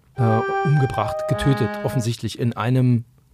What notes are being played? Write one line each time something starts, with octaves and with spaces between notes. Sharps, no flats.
G4 G5
D#5
G#3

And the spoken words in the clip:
äh, umgebracht, getötet, offensichtlich, in einem